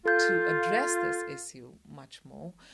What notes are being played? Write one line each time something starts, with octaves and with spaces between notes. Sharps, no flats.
F4 A4 G6